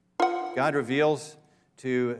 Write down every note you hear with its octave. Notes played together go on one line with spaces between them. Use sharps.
F4 F#5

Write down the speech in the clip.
God reveals to